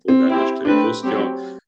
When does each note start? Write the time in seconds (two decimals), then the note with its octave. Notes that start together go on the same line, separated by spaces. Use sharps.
0.08 C4
0.27 C4 E4 G4
0.65 A3 C4 D4 G4 B4
1.04 F#3 C4 G4